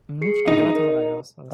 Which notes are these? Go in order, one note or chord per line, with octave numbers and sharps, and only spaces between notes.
G#4 C7 C#7
D#4
A#4